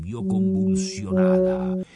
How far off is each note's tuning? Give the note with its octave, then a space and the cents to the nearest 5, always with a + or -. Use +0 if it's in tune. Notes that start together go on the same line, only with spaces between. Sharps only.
F#3 +45
F#3 +0